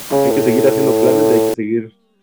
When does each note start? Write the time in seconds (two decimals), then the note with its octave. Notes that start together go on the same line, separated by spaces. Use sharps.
0.12 C#3
0.31 A2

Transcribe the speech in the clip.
hay que seguir haciendo planes y hay que seguir